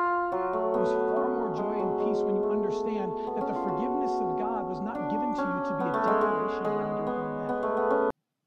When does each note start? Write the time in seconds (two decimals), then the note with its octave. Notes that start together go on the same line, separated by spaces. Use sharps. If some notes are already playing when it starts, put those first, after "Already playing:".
Already playing: F4
0.32 F#3
0.53 A3
0.74 B3
1.16 C#4
1.58 G#3
1.79 F#3
2.00 G#3
2.43 A3
3.27 B3
3.41 C#4
3.56 F4
3.68 F#4
4.95 D4
5.38 C#4
5.80 B3
5.94 A3
6.08 G#3
6.21 G#3
6.65 G#3
7.07 B3
7.49 B3
7.63 A3
7.77 B3
7.91 C#4